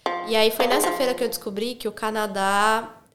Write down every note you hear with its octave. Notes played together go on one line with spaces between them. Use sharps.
F3
A#3
G#3
F3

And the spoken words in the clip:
E aí foi nessa feira que eu descobri que o Canadá